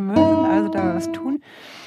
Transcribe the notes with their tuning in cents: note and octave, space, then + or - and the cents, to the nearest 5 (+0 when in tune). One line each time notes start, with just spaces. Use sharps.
E4 -45
E4 +5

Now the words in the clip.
müssen also da was tun.